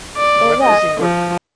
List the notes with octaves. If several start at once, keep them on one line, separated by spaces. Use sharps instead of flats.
D5
D#5
F3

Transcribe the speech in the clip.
Não Exato. vai fazer engordar.